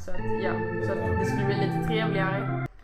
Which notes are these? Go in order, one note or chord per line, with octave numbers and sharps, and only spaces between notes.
A#5
A2 A4 A5
F3
F3
A2
C3 G5
A5
E3 G4 G5
E3
C3
C3 G5
F5
E5
F4 F5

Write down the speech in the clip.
Så att, ja. Så att det skulle bli lite trevligare.